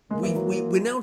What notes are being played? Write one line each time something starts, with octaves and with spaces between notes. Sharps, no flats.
G#3 A#3
E3
F#3
F#3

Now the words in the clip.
we we we're now